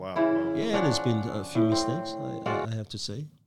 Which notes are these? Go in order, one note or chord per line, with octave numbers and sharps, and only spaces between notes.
C#3 E3 E4
F3 C#4 D4 F#5
A2
C4
G#3 F4 F#4 D5